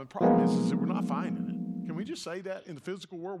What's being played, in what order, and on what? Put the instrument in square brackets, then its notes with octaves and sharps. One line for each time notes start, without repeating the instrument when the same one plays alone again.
[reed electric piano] F3 F#3 G#3 A#3 B3 D#4